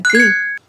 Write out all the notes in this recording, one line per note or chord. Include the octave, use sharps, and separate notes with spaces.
F#6 G#6 C7 C#7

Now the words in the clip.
ti.